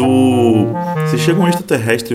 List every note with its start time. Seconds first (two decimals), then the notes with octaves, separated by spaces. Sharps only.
0.02 G2
0.07 G#2
0.30 G#2
0.51 A#2
0.73 F3
0.85 F3
0.95 D#3
1.17 D#3
1.39 F3